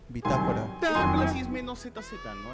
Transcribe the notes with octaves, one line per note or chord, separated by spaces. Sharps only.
C2 C3 D#3 F#3 G#5 C6
F2 D#3 F#3 G#5 C6